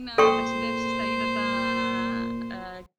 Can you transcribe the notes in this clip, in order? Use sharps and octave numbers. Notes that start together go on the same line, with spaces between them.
A#2 A4 C5 G5 C#6